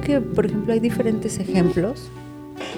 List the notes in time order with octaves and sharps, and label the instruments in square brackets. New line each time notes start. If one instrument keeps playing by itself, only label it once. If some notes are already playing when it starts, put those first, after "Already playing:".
Already playing: [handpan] D#3 F#3 A#3 C#4 F#4
C#3 F3 G#3
B2 F#3 A3
A3 C#4 F#4